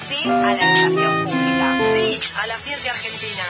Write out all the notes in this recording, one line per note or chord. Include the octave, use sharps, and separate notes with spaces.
B2 G4 D5 F5
C#3 E3 F#4 A#5
G4 D#5
C4 F4
C3 A3 A4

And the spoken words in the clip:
Sí a la educación pública. Sí a la ciencia argentina.